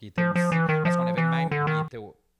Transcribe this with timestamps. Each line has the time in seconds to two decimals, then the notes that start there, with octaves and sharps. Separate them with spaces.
0.18 F3
0.35 F3
0.52 E3
0.69 D#3
0.85 F3
1.17 E3
1.51 D3
1.67 D#3